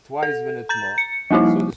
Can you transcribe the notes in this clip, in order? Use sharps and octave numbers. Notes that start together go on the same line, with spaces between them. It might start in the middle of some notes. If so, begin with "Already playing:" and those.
A4
A#5 G6 A6
C#7
F3 G3 A#3 D#4 E4